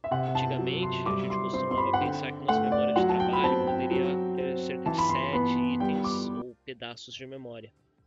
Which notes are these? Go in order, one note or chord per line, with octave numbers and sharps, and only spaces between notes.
E5
C3 F#5
A5
F#3
C6
G3 D6
C6
C4 C6
C6
B5
F#5
D3 G5
A3 F#5
D5
F#3 F#5
A5
G5
B5
C4 A5
G5
F#3
C4
E3 A5
B5
C6
B3 B5
G3 G5
D6